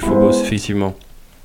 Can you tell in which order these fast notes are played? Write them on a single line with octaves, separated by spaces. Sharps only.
E4 G#3 C5 B3